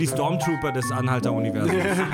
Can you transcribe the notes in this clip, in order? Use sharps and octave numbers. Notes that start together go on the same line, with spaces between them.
D3 C5 E5
G5 A#5 F6 A#6 C#7
A2 B3 C#6 A6
G#3 C#4 D4 A#4 C#5 E5
C4